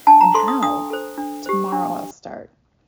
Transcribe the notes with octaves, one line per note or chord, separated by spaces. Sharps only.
D4 A5
A#5
A4 C5 C6
D#6
D4 D#6
A4 C5
D4
G4 C5
D4